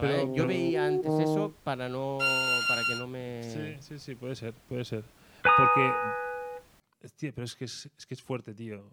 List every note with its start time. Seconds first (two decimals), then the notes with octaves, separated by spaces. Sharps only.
0.14 C3
0.71 F#4
1.03 D#3
2.20 F6
5.45 B4 G#5 A#5 D#6